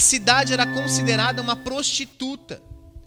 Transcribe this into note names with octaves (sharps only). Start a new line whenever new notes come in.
C3 A6